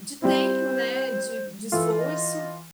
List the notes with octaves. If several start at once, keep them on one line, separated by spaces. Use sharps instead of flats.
G3 C4 E4 C5
E3 F4 A4
D#5